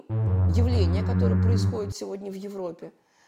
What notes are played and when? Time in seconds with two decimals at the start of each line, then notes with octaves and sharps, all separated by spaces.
0.10 A2
0.27 F#2
0.45 F2
0.71 F2
0.97 F#2
1.50 G2